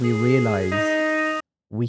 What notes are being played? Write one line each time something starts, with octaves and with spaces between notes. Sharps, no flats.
G#4
D#4